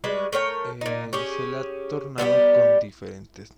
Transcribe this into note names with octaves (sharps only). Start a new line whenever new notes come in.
G3 G#3 F#4 B4
A3 A#4 C#5 G5
A#2 D#4
C#4 G4 G#4
G3 B3 E4 G4